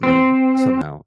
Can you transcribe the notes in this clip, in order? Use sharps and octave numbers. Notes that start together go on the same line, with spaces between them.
C4